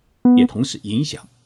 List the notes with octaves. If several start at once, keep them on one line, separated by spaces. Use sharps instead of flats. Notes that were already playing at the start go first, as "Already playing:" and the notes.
B3